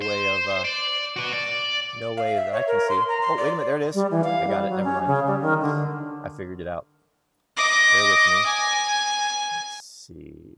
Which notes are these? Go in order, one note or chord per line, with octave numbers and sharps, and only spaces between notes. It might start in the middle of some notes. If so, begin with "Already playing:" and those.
C5
D5
F#4 B4
D5
F5
E5
C#5
A#4
C6
A#5
C6
D5
G3
E3
F5
G3
F#3
C#4
C#3
G3
D#3
D3
D#5 D6
G#5